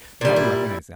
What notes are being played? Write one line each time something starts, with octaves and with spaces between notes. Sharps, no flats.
A#2 G3
E4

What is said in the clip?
治るわけないです。